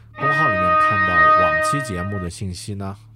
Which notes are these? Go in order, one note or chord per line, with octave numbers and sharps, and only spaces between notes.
D#4 D#5